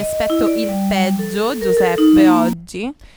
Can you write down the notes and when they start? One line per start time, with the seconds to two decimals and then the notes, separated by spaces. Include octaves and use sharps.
0.01 D#5
0.30 E4
0.47 D5
0.69 G3
1.19 A4
1.61 A#4
1.77 A4
1.98 D#4
2.27 A#3